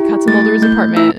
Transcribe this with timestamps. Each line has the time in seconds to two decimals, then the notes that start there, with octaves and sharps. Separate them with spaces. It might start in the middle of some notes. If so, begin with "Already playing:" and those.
Already playing: E4 G4
0.28 A3 A6
0.62 A3 G6
0.97 E4 E6